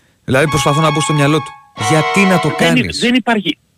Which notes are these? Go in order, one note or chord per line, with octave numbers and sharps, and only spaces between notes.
G#5 A5 C#6
A#4 E5 F#5 C6 C#6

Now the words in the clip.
Δηλαδή προσπαθώ να μπω στο μυαλό του. Γιατί να το δεν, κάνεις; υ- δεν υπάρχει...